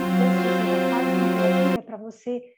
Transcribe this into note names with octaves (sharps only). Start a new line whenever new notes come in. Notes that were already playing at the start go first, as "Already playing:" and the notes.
Already playing: F#3 C4 F4 C5
F#3
C4 F4 C5
F#3
C4 F4 C5
F#3
C4 F4 C5